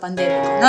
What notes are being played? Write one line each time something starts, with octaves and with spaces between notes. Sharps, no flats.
C#3 G#4
A#4
G#4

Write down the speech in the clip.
pandémico. ¿no?